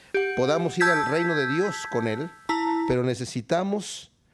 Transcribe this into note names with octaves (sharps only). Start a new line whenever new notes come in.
G4 F#5
A5 E6 G6 G#6 B6
E4 A5 A#5